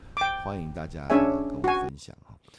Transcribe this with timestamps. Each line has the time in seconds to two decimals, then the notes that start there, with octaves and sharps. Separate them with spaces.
0.17 G5 D6
1.10 C#4 D4 G#4 C#5 E5 G#5
1.64 F#4 G#5